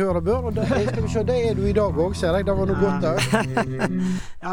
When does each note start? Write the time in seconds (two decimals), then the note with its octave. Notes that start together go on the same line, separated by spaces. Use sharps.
0.10 E2
0.32 E2
0.54 B2
0.77 B2
0.99 E2
1.21 E2
1.44 B2
1.66 E2
1.89 E2
2.10 E2
2.33 E2
2.55 B2
2.77 F#3
3.00 C3
3.22 C3
3.44 C3
3.67 C3
3.89 F#3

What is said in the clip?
hører bør. Og det, skal vi se, det er du i dag òg, ser jeg. Det var noe godt der. ja